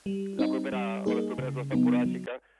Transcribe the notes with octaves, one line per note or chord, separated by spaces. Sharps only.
G3
C4 D#4
G3
A#3 D#4 G#4
C#3
F#3 B3 D#4
F#3